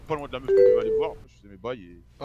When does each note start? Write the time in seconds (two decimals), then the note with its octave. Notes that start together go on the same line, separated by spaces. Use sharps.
0.48 G4
0.57 B4
0.66 A4